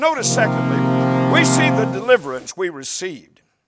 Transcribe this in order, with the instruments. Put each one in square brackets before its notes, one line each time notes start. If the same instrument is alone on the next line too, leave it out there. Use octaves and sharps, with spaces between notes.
[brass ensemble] C3 D#3 F3 A#3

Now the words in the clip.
Notice, secondly, we see the deliverance we received.